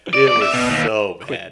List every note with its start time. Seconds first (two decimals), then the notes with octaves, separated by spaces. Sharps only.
0.14 D5
0.28 D5
0.42 E5
0.54 B2
0.71 D#2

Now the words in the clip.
It was so bad.